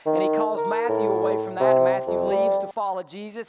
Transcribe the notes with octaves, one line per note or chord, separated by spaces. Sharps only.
D#3
A#4
A2
C3
F2
G3